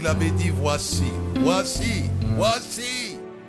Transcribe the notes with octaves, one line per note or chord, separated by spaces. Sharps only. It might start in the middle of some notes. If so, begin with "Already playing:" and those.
F#2
F2
C4
F#1
A2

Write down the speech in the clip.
l'avait dit, voici, voici, voici